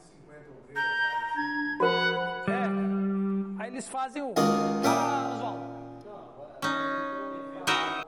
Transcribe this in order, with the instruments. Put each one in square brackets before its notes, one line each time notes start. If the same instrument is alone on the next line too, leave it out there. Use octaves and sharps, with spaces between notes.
[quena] A#5 [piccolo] G6
[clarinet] D4 [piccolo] G#6
[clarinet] F3 [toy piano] F#4 A#4 [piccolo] F#5 [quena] B5
[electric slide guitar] G3
[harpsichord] C#2 D#3 A#3 D#4 F#4 D#6
A#2 C#4 E5 G5 D6 D#6
[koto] C#4 D#4
D#4 E4 F#4 A#4 D#5 E5